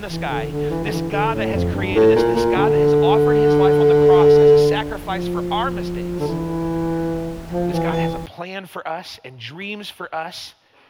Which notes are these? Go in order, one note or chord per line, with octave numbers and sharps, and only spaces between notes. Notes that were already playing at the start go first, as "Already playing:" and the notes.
E3
D3
D3
E3
D3
E3
D3
A2
F2
G2
A2
A#2
A#2
D3
F3
D3
E3
F3
E3
E3